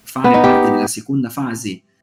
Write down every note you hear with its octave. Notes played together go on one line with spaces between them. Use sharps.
B3
D#4
G4